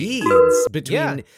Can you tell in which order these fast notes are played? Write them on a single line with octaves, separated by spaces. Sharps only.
D#4 F#4 B4 A#4